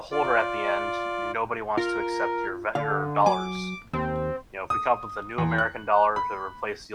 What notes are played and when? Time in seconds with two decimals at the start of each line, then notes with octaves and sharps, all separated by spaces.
0.11 F4 D5
1.77 F4 A#4
2.75 D3 F5
3.26 F#3 G#5 D6
3.93 D#2 C4
4.70 D#6
5.38 E2
5.58 F#6
6.16 B5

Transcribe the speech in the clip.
holder at the end, nobody wants to accept your your dollars. You know, if we come up with a new American dollar to replace the